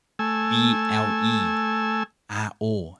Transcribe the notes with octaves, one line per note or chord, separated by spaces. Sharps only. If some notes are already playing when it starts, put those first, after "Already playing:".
A3 G#5 E6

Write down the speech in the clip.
B L E R O